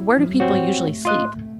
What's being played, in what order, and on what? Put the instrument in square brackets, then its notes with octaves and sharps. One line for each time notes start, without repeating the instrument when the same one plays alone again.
[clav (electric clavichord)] C4 F#4 [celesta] C#5
[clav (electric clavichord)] F4 D#5 [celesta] C6 F#6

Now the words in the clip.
Where do people usually sleep?